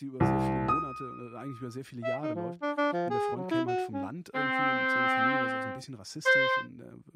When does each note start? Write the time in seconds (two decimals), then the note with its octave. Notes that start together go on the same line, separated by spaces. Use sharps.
0.20 C2
0.68 D#6
2.04 E5
2.23 D#4
2.35 F3
2.62 D4
2.77 D4
2.93 F3
3.10 G#4
3.36 F#3
3.51 E4
3.68 F#4
3.93 C#4
4.34 C4
6.25 C5